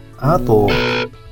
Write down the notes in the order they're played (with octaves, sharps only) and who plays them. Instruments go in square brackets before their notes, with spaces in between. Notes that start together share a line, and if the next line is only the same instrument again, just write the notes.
[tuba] B2
[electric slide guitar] A4 B4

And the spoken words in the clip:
あと、